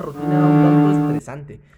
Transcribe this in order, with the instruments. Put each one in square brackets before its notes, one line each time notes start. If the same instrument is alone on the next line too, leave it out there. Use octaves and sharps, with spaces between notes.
[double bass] D3 D#3